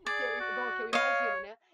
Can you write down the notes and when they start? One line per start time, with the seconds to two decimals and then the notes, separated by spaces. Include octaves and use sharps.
0.06 G#4 D5
0.41 F#4
0.93 C#5 D#5 F5